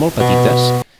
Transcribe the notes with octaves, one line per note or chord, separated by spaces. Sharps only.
B2